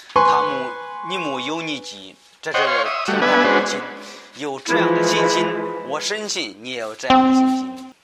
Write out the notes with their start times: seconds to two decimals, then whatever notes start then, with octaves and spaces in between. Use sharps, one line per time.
0.16 B4 G#5 C6 C#6
2.54 C5 C#5 D#5 F#5 G5
2.67 C#5 F5 C6
2.86 E5 D#6
3.08 G3 A3 F#4
3.22 B3 D4 B4 E5 G#5
3.44 G#3 C#4 D4 F#4 B4 C5
4.68 E3 F3 G#3 E4
7.10 C4